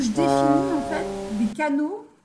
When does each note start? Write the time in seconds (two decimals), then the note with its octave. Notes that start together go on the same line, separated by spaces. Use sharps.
0.17 C#3
0.88 G3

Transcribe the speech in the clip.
je définis en fait des canaux